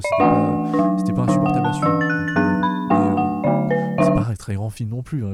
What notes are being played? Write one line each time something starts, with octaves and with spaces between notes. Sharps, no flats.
D5
E5
E3 A3 D4 F#5
D4
F#3
D3 F#3 D4
F#5
A5
E3 D4 E6
A6
F#6
A6
F#3 B3 D4 F#6
B5
F#3 A3 D4 F#5
F#5
D3 F#3 A3 D5
B4
D3 F#3 D4 E5